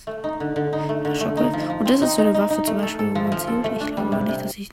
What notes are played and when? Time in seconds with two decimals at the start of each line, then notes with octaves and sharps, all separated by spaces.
0.07 A3
0.24 D#4
0.40 D3
0.56 D3
0.73 D#4
0.89 A3
1.05 D3
1.20 A3
1.37 D#4
1.53 F3
1.70 F3
1.85 C4
2.02 D#4
2.18 D#4
2.34 D#4
2.50 D#4
2.67 A3
2.83 A4
2.99 A4
3.15 F3
3.32 F3
3.47 A4
3.64 A3
3.80 D4
3.97 G3
4.12 C3
4.29 C3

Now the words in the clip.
Shockwave. Und das ist so eine Waffe zum Beispiel, wo man zielt. Ich glaube aber nicht, dass ich.